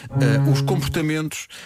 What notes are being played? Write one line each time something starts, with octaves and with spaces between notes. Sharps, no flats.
C#3